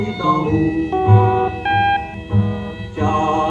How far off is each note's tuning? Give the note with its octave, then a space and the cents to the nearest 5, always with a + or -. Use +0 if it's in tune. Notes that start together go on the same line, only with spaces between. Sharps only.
D#3 -20
F#4 +30
G5 +40